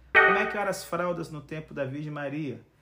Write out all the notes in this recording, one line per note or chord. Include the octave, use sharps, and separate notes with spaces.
G4 A4 D#5 F#5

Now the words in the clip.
Como é que eram as fraldas no tempo da Virgem Maria?